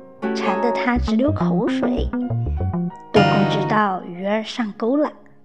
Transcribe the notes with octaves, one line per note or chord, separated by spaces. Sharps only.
A3 C#4 E4 F#4 G4
A4 C#5 D#5 E5 G#5 A#5
C2
A3
G2
F3
C4
B3
B1
B3
A#2
D2
F#2
F3
G2 D3 E3 D#4 F#4 D#5 F5